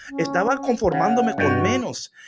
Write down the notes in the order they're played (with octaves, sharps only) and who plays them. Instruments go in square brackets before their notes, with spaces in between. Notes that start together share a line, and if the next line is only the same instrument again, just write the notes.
[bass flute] C#4
[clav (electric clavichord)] C#3 [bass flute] F#5
[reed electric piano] G2 [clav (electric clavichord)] B2 G5 [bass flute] F#4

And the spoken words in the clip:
estaba conformándome con menos.